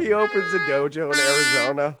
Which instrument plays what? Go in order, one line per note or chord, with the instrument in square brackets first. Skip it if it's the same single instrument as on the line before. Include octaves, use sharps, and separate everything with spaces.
[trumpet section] G#4
D4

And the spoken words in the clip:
He opens a dojo in Arizona.